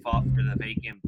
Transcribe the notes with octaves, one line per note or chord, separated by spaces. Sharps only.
C3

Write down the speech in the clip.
fought for the vacant